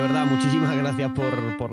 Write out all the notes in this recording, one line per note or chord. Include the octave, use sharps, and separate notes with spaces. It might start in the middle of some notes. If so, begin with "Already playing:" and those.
Already playing: C4
D4